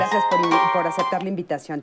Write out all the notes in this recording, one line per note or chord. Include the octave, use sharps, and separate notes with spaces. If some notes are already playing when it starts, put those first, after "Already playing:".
Already playing: G#4 C5 D#5
A#5
B5
C#6
G4 A#4 C#5 C6
C6